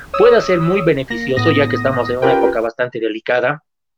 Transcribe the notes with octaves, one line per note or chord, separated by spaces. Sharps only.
C#5 D#6 E6
A#3 A#6
A2 B3 D#6 A#6
C#4 F4 G4 A#4 B4 G5